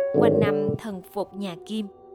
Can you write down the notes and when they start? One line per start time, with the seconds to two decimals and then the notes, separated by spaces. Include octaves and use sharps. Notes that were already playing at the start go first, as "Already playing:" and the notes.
Already playing: C#5
0.14 G#1 F#2 D3
0.46 D3